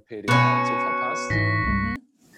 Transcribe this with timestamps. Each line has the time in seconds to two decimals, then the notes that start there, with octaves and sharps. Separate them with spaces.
0.28 B2 B3 C#4 C#6 F#6 C#7
1.30 G#2 E3 A#6 B6
1.62 C2 G2